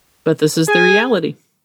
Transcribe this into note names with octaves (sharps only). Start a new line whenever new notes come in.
G#4 G#5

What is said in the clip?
but this is the reality.